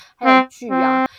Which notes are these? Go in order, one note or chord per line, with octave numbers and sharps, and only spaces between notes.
C4
C4